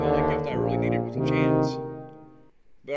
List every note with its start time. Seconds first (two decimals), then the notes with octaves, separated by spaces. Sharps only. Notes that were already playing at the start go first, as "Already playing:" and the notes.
Already playing: D#2 D3
0.51 A#1 A#2
1.14 D2 C3 D#3